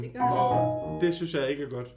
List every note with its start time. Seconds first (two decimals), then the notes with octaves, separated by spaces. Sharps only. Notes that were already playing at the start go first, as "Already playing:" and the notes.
0.20 C#2 B2 F#5 B5
0.35 F#5 B5
0.51 B1 B2 D#5 G#5
0.82 D#2 D#3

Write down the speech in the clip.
Det gør han og også altid. det synes jeg ikke er godt.